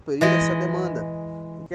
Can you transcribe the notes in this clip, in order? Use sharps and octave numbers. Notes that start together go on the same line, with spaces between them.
E3 G#3 D#5